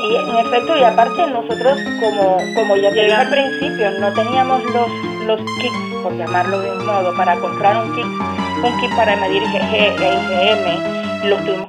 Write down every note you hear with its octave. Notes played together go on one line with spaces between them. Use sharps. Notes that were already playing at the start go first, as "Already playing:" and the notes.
Already playing: D#6
F#3
A3
C#4
D3
F#3
A3 D#6
C#4
D3
F3 A6
G#3
A#6
C4
D3 A6
F3
G#3 B6
C4 A#6
D3
A#6
F3
G#3 G#6
G6
C4 G#6
D3
F3
A3
A2
A2 D6
F3
A3
A2 C6
A2
F3
A3
A2
C6
A2
G3 C#6
A#3
A#2
A#2 D#6
G3
E6
A#3
A#2 D6
A#2
G3
A#3
A#2
A#2
D#3
G3
F#2
F#2 B5
D#3
B5
G3
F#2 A#5
F#2
D#3
G3 A5
F#2 E5
F#2 D#5
E3 F5
G#3
G2
G2 E5
E3
G#3
G2 E5
G2
E3